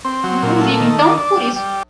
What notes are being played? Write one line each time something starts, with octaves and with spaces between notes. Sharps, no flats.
C4
F#3
A#2
A3
D#3
D4
D4
G3
G3